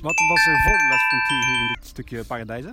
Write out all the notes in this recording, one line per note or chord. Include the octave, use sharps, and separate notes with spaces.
E7
A5 D7
G6 A6
A5
D7
G6
D7
B5 E7
G6
B5 G7
D7
G6
G7